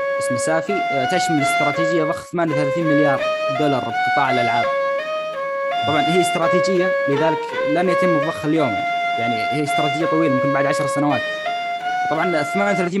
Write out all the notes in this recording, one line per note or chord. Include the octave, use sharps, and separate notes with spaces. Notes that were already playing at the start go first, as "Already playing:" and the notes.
Already playing: C#5
F5
F#5
F5
C#5
C5
C#5
D#5
F5
F#5
F5
C#5
D#5
C#5
F5
C#5
C#5
A#4
C5
C#5
D#5
F5
F5
C#5
D#5
F5
F#5
F5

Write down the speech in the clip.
اسمها سافي. آه، تشمل استراتيجية ضخ 38 مليار دولار بقطاع الألعاب. طبعا هي استراتيجية لذلك لن يتم الضخ اليوم يعني. يعني هي استراتيجية طويلة ممكن بعد 10 سنوات. طبعا 38